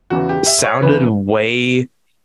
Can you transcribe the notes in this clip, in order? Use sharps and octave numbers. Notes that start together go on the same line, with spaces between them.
E2 C#3 E3 F#4
G4
E5
C#5
E2 C#3 E3 B4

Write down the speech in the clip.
sounded way